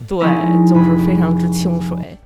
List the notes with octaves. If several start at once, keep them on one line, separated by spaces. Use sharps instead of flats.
F3 G#3 C#4 D#4 E4 A#4
F1 G#4 B5